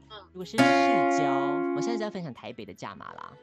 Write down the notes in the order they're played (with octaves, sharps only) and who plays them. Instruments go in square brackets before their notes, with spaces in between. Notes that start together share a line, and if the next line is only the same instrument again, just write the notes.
[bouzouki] C#4 F4